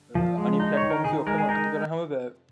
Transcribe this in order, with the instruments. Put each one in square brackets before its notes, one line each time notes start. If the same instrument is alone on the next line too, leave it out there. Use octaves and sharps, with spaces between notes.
[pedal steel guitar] F3
G#3
D#4
C#5
D#3
A#4
D#3 G#4
G#3 A#4
G#4
D#4 A#4